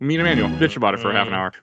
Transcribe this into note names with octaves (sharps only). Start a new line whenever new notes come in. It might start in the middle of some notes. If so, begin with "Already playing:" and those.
D#2 D#3 F#3 B3 G#5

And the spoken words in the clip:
Me and Emanuel bitch about it for half an hour.